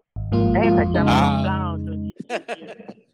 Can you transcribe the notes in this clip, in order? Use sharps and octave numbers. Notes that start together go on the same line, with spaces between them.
G#1
G#2 F3 A#3 F4
G#1
G#2 F3 A#3 F4
F2
C#3 G#3 D#4
F2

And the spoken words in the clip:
Eh, facciamo Ah. un applauso. Sì, sì, sì.